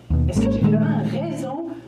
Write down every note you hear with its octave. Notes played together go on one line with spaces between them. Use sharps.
D#2 B2
G#1 G#3 A#3 C#4
A#2 D#3 G#3 A3